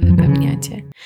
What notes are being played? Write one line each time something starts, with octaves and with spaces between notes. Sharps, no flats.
F2
F3
E3
C#3